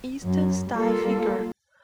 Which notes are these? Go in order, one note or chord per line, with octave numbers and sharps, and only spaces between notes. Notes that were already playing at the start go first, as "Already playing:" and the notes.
F#2
G3 A#3 F4 A4